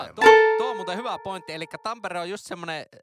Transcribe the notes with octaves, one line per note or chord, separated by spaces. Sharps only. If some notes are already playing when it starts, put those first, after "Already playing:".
A4 A#4 A5